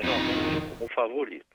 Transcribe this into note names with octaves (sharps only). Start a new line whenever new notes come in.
F2 D#3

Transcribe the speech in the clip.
realmente como favorito.